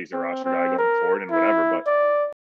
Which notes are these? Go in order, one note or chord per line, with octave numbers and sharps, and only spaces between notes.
C4
C4
A#4
E4
D5